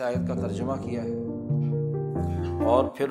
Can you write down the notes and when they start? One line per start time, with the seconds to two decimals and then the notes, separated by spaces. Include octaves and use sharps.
0.15 G1 F3
0.37 G2
0.59 D3
0.83 A#2
1.04 A#3
1.27 D4
1.49 A#2 D3
1.72 A#3
1.94 G4
2.15 F2
2.38 F3
2.60 D4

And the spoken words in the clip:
آیت کا ترجمہ کیا ہے۔ اور پھر